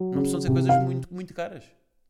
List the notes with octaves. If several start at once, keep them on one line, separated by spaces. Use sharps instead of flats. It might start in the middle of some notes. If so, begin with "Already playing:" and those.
Already playing: F#3
C#3
C3
F5